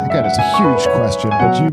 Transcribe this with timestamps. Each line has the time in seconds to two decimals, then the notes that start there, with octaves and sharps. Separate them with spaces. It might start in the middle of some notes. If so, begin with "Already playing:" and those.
Already playing: F#2 C#3 G#3 F#5
0.10 E5
0.24 F#5
0.39 G#5
0.54 C#6
0.64 B4
0.75 B4
0.86 C#5
1.31 G#5
1.39 B2 F#3 F#5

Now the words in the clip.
Again, it's a huge question, but you